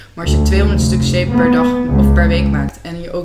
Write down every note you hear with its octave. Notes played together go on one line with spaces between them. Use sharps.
D2
F1
B3
C#2